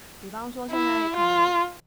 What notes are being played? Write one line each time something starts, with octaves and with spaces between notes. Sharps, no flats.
E4
F4